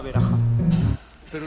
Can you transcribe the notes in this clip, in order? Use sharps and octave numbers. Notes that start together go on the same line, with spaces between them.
A#2 F3 F#3
A#2
A#2 E3 F#3
C#2 G#2 C#3